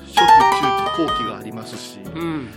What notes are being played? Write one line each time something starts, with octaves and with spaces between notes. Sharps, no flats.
A#4 G#5
A5
G4 A#5
B5
G4
D#5
D#5